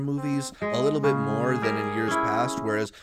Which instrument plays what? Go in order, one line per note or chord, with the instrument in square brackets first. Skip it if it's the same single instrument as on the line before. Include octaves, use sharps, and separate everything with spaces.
[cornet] C4
[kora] G#3 [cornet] D#5
[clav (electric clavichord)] C#3 [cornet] G#4
[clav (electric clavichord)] G3 A#4 E5
[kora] C#4 E4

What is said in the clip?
movies a little bit more than in years past. Whereas